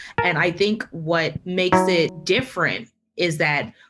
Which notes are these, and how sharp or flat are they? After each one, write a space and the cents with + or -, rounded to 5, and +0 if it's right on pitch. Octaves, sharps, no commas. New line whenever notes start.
A#4 +0 A5 -15
F#3 +0 E4 +0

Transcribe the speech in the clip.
And I think what makes it different is that